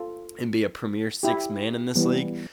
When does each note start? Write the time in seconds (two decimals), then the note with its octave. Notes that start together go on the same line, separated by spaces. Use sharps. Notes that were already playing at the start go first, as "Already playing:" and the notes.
Already playing: F4 A4
1.23 E4 G4
1.96 E3 G3 B3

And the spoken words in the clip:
and be a premier six man in this league.